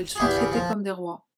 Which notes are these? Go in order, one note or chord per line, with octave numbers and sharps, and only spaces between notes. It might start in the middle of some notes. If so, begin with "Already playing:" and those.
G#4
E2 E4 G4
C#3
F3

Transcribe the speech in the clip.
ils sont traités comme des rois.